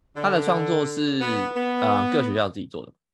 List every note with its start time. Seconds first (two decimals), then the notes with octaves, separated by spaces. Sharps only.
0.16 D3
1.21 B3
1.56 B3